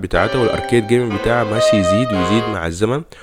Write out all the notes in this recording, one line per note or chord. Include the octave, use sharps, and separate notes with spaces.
C3 G3 C#4 D5 G5
A2 B3 C5
D#5
G#3 F#4 G#4 A#4 C5 C6